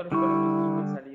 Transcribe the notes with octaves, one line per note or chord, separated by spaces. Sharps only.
D3 G3 E4 C#6